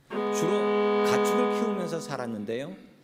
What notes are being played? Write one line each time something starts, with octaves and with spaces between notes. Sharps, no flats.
G#3 B3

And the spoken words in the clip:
주로 가축을 키우면서 살았는데요.